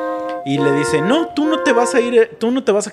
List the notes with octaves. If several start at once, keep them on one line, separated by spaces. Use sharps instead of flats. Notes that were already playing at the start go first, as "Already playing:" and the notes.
Already playing: D#4 C5 F5
F4 A#4
F4 C5
C6
A#4 A#5